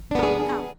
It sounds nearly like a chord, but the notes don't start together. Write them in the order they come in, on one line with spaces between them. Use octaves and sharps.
D4 B3 A#4 G#4